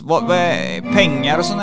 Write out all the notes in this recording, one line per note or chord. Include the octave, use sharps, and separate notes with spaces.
C3 A#3
F#3
E2 A2 B3 G#4 D5
E3 F4